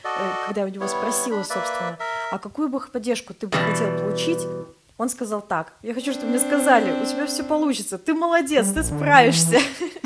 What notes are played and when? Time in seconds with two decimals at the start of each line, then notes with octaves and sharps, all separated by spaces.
0.04 F#4 A4 D5 D#5
0.80 G3 B3 E4 C#5
1.31 D4 B5
1.50 A#3 B4 D5 E5
2.00 A#4 E5
3.52 B2 E3 G3
6.04 C4 D4
8.58 G3
8.76 A#1
8.91 D3
9.14 E3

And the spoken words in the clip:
э, когда я у него спросила, собственно, а какую бы поддержку ты бы хотел получить, он сказал так, я хочу, чтобы мне сказали, у тебя все получится, ты молодец, ты справишься.